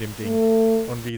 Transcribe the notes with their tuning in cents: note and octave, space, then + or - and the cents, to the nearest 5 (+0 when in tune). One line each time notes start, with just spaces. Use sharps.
A3 +30